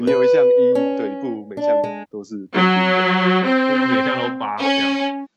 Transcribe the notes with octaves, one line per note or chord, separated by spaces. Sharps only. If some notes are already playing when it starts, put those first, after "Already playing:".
B4
C#4
D4
G#3
F#3
C4
C#4